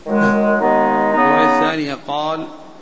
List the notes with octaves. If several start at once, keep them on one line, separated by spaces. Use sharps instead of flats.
F#2 D#3 G#3
D#2 D#3 G#3 B3 D#4
C#3 B3 D#4